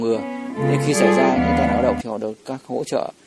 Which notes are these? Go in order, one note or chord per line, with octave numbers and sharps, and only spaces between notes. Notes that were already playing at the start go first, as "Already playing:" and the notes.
B3 C#4
C#3 G#3 B3 F4 A4
G3 F4 G#4 A4 D5
D#2 F3 G#3 B3 D4 F5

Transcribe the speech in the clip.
ngừa. Nên khi xảy ra những tai nạn lao động thì họ được các hỗ trợ